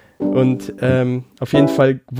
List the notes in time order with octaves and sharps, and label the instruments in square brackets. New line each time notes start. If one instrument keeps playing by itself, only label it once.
[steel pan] G3 B3 D4 G4 A#4
C#4 E4 G4 B4 E5